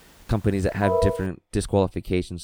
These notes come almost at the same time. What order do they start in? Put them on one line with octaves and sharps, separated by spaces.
B5 E5 A#4 B4